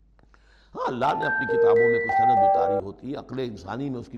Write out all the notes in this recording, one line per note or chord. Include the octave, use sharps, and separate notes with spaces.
A5
G6
A#4
B6
G5
D5
B4